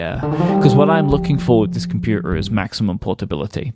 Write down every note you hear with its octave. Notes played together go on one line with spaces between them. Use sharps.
C3
D3
D#3
F3
G3
F3
G2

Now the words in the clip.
Air. Because what I'm looking for with this computer is maximum portability.